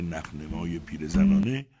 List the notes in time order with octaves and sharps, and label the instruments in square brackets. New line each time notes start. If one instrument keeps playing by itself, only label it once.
[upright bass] A3
G3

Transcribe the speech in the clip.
نخنمای پیرزنانه